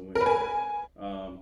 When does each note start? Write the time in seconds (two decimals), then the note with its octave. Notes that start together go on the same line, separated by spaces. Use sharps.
0.15 A#4
0.21 B4
0.26 G#5